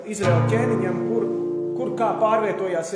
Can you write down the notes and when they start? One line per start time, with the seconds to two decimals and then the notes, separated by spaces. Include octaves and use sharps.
0.23 A#2 D3 F3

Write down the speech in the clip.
Izraēla ķēniņam, kur, kur kā pārvietojās